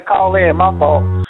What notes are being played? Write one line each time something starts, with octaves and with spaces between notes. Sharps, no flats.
F2
F#2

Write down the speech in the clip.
call in, my fault.